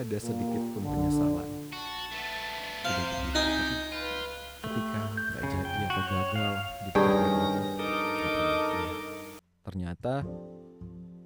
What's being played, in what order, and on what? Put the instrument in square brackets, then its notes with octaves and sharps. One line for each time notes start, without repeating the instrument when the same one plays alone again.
[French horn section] A#2
D3
[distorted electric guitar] F#4 [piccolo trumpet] A5
[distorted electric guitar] A3 B3
[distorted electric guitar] C3 [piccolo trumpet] C5 [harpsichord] F5
[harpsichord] D#4 G#5 [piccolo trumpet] G6
[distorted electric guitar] F4 [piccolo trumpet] B4
[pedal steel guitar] A3
G6
C#3
G5
F#4
C#5
F5
[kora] G2 G#4 G5 [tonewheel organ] D#3 C#4 A#6
[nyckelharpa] D#4 D6 [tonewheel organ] A4 A#4 D#5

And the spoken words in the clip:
ada sedikit pun penyesalan. Udah begitu, tapi ketika nggak jadi atau gagal dipikir-pikir lagi kenapa gitu ya? Ternyata